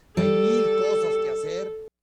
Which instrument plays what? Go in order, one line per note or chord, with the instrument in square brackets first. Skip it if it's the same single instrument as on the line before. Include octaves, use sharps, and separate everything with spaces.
[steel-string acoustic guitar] G3 [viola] A4